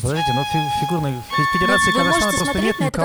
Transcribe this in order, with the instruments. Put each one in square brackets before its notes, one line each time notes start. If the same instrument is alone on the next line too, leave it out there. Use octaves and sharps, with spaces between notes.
[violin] G#5
C#6 A6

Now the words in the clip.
Подождите, но фигурной федерации ну, Казахстана просто нет на никого.